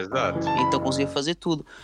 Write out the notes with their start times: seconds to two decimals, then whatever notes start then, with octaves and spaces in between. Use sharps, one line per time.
0.12 F#1
0.35 E3
0.47 A5
0.58 F#1 B5
0.82 F#1